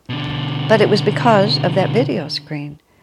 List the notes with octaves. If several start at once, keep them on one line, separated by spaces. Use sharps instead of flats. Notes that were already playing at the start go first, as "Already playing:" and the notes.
B2 D3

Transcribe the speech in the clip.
But it was because of that video screen,